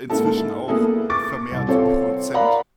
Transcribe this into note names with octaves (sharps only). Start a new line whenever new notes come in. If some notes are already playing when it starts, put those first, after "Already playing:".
G#2 A#3 E4 A4 A5
A#3 B3 E4 G#4 A4
C#6 D6 A6
C2
C4 F4 A4 C#5
A#4 D5 F5 F#5 A#5 B5